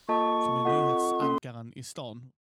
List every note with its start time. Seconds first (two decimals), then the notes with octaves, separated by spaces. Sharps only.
0.08 A#3 F4 A4 D#5 A5 C#6
0.65 C4 F4 A4 D#5 F#5
1.21 A#3 C#4 A4 C6